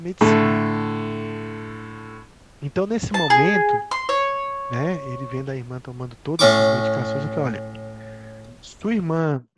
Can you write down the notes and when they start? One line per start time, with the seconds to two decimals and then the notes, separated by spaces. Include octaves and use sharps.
0.21 A2 D3 A3
3.14 A5
3.30 G#4
3.91 C6
4.09 C#5
6.39 A2 C#4 C#6 D6